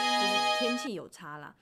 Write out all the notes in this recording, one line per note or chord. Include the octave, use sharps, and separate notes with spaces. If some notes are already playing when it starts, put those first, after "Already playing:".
Already playing: B3 G#4 D#5 G#5